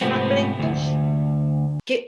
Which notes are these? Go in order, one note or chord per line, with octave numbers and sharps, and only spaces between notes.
G#2 C3 F3 A3 B3 C4
D2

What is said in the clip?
fragmentos que